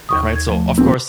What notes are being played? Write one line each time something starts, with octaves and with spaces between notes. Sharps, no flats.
D#2 C#6 D#6
G#6
F3 A3
D#1 C4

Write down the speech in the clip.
Yeah. Right. So of course,